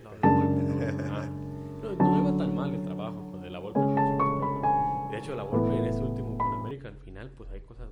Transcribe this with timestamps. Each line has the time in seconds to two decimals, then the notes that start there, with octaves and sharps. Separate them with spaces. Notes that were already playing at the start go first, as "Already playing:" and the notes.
0.23 F#2 C#3 G#3 D4 A5
2.00 D3 F#3 C#4 A5
3.75 C#3 G#3 C#4 G#5
3.97 A5
4.20 C#6
4.42 B5
4.63 G#5
5.52 A2 E3 B3 E4
6.40 B5